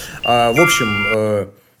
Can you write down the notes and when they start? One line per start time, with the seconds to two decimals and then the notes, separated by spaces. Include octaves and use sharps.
0.24 F7
0.56 D6 F6 C7 D7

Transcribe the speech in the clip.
А, в общем, э,